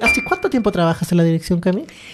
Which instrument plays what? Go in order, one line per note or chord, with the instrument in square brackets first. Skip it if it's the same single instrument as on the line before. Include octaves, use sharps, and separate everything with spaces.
[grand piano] D7